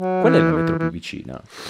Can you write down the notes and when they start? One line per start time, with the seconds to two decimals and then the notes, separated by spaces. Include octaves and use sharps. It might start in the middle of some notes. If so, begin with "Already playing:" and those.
Already playing: F#3
0.24 E3
0.51 D#3
0.56 E3
0.79 E3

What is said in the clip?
qual è la metro più vicina?